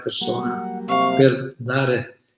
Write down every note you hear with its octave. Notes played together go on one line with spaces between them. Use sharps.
F#3 G3 A#3 F#5
C3 F5 C#6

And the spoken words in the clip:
persona per dare